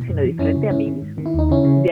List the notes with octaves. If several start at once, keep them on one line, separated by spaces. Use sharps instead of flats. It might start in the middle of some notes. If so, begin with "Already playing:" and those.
Already playing: B2
F#2
E3
F#2 C#4 E4
C#3
G#2 C#4 E4
D#3
G#2
D#3
E4
D#2 D#4
C#3 C#4 E4
C#3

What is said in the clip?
sino diferente a mí mismo. De